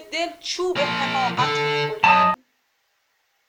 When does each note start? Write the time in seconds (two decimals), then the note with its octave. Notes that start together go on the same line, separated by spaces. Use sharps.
0.76 F3 A#3
1.39 D3 A4
2.04 F#2 D#5 A5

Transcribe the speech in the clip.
دل چوب حماقت می‌خوریم.